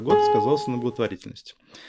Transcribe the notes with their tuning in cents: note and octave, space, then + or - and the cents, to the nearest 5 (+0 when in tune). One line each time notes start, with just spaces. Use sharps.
G#4 +15